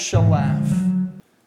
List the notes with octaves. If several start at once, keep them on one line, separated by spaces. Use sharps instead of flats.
G#2 B2 D#3 E3
D3 F3 G#3
F#3